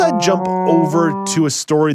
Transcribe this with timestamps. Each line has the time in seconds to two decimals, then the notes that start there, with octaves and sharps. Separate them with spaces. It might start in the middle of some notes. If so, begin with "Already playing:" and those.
Already playing: F3
0.38 F#3
0.93 G3